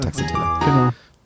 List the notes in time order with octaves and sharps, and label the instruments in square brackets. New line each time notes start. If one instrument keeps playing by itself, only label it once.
[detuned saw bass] E2 [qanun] G#4 G#5 A#5
[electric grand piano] D6
[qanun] D#4 F#4 G#4 [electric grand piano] A#5 [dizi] D#6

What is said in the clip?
Taxiteller. Genau.